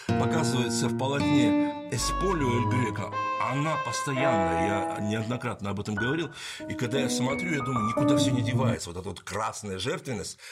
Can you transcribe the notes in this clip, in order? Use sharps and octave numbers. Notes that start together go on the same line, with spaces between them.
A#2
D4
G1 C#5
G#2 B5
C5
C5
E3
F#6
D#4
B3
C#7
D#6
D6
D4
A1
A#2